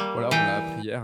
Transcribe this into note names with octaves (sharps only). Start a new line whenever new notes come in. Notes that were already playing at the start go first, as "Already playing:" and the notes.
Already playing: G3 A#3
E3 G5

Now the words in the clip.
Voilà, on l'a appris hier.